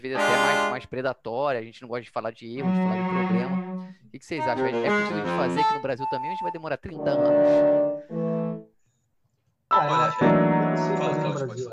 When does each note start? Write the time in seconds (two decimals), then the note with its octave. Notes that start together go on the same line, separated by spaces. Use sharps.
0.15 G#3 D4 F4 G4
2.59 F#3
4.37 D#4
4.55 C3
4.70 A#2
4.87 G#3
5.08 G#2
5.23 F2
5.57 A4
6.00 A5
6.95 D3 D#3 F#3 A3 D4
8.10 E3 A3
9.71 A5 B5 E6
10.21 E3 F#3 A3 A#3 D4 D#4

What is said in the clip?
vezes, até mais, mais predatória, a gente não gosta de falar de erro, de falar de problema. O que, que vocês acham? É possível a gente fazer aqui no Brasil também, ou a gente vai demorar 30 anos? Cara, Olha, eu acho é... que possível sim Fala, fazer no Brasil.